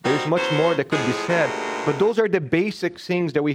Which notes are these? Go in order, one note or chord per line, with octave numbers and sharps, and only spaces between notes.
G3 A#3 C4 D#4 F#4 G4
E2 F#3 C#4 C5
A2 F3 G#3 G#4
G2 A#2 C#3 G#3 A3 F#4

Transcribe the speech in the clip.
There's much more that could be said, but those are the basic things that we